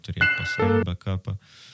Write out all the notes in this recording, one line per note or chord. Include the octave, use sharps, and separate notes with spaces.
F#6 C7 E7
A#3 A4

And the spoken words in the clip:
turėti pas save backupą.